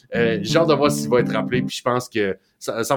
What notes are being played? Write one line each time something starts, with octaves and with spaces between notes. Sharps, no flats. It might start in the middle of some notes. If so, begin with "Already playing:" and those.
G2 E3 G3
D3 A3 D4
D3 A3 D4
D3 G3 C4
D3 G3 C4